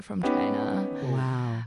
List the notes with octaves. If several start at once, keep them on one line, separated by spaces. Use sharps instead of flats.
B3 C#4 D#4 G4